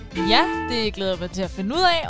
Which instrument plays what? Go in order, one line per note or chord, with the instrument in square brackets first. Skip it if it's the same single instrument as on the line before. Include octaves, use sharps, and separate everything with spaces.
[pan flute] E4 [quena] A4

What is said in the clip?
Ja, det glæder mig til at finde ud af.